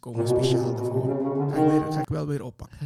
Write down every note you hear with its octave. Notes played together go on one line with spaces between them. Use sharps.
A#2
B2
C3
A#2
A#2
B2
C3
C#3
C#3
D3
D#3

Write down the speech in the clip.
komen speciaal daarvoor. Ga ik, weer, ga ik wel weer oppakken.